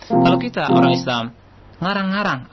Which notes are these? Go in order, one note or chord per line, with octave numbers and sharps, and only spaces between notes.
C3 F3 A#3
C3 F3 A#3